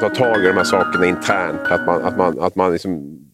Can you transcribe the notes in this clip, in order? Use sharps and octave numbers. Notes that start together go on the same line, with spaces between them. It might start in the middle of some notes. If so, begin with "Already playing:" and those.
Already playing: D#4 F#6
F#3
F#6
A#2 G#6
F#6
A#2 F6
D#6
A#2 F6
F6
D#4
C#4 F6
C#4
F#6
B2
B2